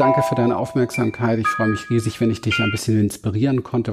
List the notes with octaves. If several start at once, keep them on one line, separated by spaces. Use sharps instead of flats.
E5 G5 B5
D7
D#6 G#6 D7
F6 C7 D7 D#7 F7 G7